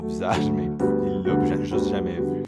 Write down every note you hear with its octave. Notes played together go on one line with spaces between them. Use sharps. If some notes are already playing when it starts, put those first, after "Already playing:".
Already playing: F#3 A3
D2 D3 F#3 A3 D4
D2 D3 G3 B3 F#4
D2 D3 G3 B3 F#4
D2 D3 G3 B3 F#4
D3 G3 B3 F#4